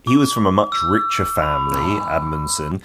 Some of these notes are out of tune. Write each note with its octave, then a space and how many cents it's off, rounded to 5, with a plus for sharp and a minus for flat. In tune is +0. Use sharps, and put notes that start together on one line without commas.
D6 -45
E6 +30
B5 +15